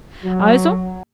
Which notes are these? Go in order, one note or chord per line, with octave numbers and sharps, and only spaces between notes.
F#3